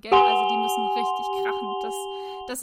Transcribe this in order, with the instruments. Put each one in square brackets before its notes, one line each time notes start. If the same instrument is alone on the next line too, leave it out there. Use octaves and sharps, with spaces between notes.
[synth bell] G4 F#5 G#5 C6 F7 G7